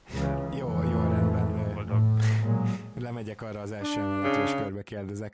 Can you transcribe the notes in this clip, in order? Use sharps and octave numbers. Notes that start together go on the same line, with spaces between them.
C#2 C#3 E3
F2 A2 E3 F3 A3
A2
A#2 F#3 G#3
D4
C#3